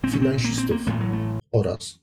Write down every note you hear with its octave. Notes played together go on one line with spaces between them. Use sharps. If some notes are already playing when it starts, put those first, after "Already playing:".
A#1 A#2 C4
C#4
C4
A#3
C4
A#3
A1 A2 A3
F#3
A3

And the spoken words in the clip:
finansistów oraz